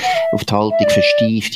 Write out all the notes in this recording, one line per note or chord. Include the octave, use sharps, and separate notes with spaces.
F#5
E5
E5
D5